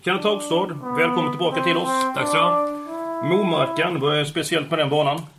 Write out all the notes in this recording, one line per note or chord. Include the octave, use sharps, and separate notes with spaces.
D4
B3
C4
C4
D4
E4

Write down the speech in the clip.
Kenneth Haugstad, välkommen tillbaka till oss. Tack så du ha. Momarken, vad är speciellt med den banan?